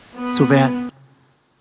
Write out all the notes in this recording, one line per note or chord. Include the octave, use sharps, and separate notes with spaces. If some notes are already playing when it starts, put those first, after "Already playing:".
B3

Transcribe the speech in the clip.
zu werden.